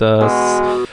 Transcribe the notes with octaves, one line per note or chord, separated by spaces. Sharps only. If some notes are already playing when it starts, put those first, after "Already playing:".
B2 G#3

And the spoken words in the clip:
dass,